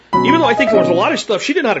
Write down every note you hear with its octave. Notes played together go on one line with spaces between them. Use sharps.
B2 F#3 C#4 B5
B5
G#5
D#5
E5
B2 F#3 C#4 D#5